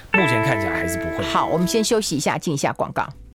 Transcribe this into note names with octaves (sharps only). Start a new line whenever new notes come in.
E4 A4